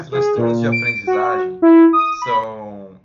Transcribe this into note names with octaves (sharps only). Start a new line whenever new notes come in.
G#4
A#2
D7
F#4
E4
D#6
B5